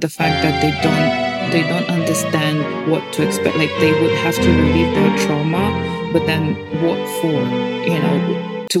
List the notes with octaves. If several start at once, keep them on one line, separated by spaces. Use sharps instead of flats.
E2 C#3 F#3 F5 G5
A#2 G3 B3 E5 F#5
C3 D#3 F#3 B3 D5 E5
A2 E3 G3 C#5 D#5
C#3 F#3 A#3 C#4
A4 B4
F#2 D3 G3 A#4 C5
B4 C#5
A2 F#3 A3 A#4 C5
A#4 C5
E2 B2 G3 B3 A#4 C5
A4 B4
D3 G3 A#3 C#4 A#4
F2 C3 E3 G#3 C4
G2 D3 G3 A#4
A#4
D3 G3 B3 A4 B4
B2 G3 B3
C#3 F3 G#3 C4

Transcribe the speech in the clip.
the fact that they don't they don't understand what to expect. Like they would have to relieve their trauma but then what for you know to